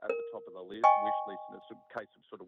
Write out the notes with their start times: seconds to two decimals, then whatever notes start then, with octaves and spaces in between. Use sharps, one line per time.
0.09 A#4
0.84 D#5 G5 G#5 C#6